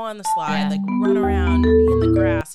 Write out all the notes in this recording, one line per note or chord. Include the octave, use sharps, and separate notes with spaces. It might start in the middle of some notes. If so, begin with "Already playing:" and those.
A5
G3
B3
G4
D#2
B3
A4
A2
E4
D5